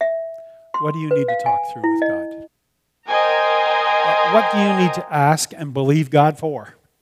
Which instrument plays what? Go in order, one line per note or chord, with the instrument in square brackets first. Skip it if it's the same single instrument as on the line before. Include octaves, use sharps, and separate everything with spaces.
[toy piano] E5
C6
B4
F5
G#5
E4
D#5
[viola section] A#4 C5 D#5 G5 G#5 A#5